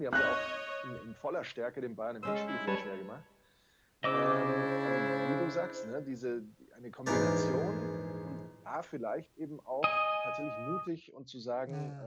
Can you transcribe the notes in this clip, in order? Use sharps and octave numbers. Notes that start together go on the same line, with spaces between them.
C#5 D#5 F#6 A#6
G#3 C#4 C5 E6
A4
E4
G3 B4 C#5 A5
C#3 D4 E4 C5 D#5 D6 E6
A#1 E2 G#2 B3 A#4 D5
D#5 G#5 D#6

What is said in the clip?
Die haben es ja auch in, in voller Stärke den Bayern im Hinspiel sehr schwer gemacht. Ähm, also wie du sagst, ne, diese eine Kombination und da vielleicht eben auch tatsächlich mutig und zu sagen, ja.